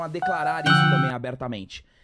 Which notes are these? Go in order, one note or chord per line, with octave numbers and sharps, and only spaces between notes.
F#5
D3 F3 F#5 G5 E6